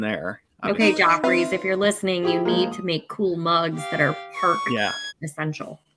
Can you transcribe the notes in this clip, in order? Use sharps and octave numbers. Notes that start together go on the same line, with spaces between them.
D#4
C4 F4 B4 E5
E4 G4 G#4
F3 G#3 A#3
D#6
G4 F5
C#6
G#6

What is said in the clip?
there. Okay, obviously. Joffrey's, if you're listening, you need to make cool mugs that are park Yeah, essential.